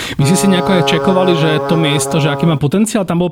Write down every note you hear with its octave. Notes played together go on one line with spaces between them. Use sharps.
C#3
C#3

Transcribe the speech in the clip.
My si si nejako aj čekovali, že to miesto, že aký má potenciál, tam bol